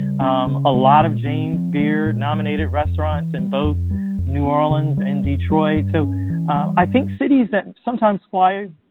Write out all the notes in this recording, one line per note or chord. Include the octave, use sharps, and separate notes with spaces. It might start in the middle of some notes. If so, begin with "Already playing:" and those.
Already playing: C#3 G3
C#4
C#3
G#3
A#2
C4
F3
G#3
A#2
G3
F2
F2
E3
G3
F2
G3
F2
C4
C#3
G3
F2
G3
G2
C#4
E3
G3
G2